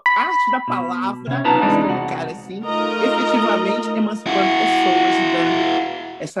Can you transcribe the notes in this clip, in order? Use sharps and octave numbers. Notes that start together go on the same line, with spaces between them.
B5
B2
C3 C#4
B3 D#4 F4 B4 A5 A#5
E2 E3 G#3 C4 D4 D#4
C2 F#4
A3 D#4 F4 A#4 D#5 A#5
E4 F#4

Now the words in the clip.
arte da palavra, vamos colocar assim, efetivamente emancipando pessoas e dando essa